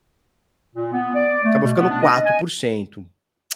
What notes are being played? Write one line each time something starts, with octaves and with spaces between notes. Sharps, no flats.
A#2
B3
D5
A3
B2
B3
D4
D#5
G#5